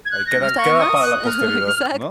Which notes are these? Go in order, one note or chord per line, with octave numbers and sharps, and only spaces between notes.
G#6
F#6
A#6
F6
C#6
D#6
F#6
F6